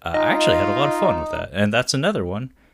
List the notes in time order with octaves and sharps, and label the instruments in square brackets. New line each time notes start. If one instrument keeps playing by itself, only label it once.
[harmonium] D#4 [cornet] F4 [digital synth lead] D#5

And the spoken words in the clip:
Uh, I actually had a lot of fun with that, and that's another one